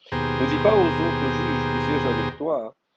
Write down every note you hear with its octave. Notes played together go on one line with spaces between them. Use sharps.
D#2 B2 G4 G#4 C5 A#5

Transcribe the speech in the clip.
Ne dis pas aux autres juges qui siègent avec toi,